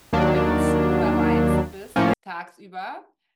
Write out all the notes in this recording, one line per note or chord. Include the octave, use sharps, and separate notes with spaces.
D#2 D#3 F#3 A#3 D4
A2 F3 A#3 C#4